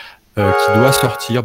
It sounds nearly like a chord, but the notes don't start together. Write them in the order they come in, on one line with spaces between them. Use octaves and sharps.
G#4 C#5 A#4 F#5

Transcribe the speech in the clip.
Euh, qui doit sortir